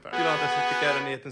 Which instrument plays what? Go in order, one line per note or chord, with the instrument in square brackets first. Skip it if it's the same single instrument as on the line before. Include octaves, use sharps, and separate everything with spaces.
[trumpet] B3 [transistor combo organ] F#4 G#4